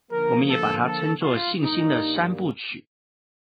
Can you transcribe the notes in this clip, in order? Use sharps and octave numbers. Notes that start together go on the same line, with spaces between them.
D3 F3 A#3 A#4
A4
A4
F4
G2 D#3 G3 A#3 D#4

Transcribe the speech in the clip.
我们也把它称作信心的三部曲。